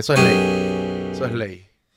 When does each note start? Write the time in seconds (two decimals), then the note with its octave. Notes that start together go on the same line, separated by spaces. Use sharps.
0.16 B1 F#2 G4 G#4 G#5 C#6